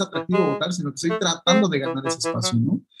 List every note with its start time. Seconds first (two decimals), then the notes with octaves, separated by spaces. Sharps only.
0.14 E3
0.33 G#3
1.10 A3
1.47 C4
1.85 E3
2.05 E3
2.25 E3
2.43 F#3